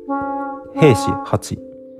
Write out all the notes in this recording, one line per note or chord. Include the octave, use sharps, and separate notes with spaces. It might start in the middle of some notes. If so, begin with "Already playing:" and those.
C#4
C#4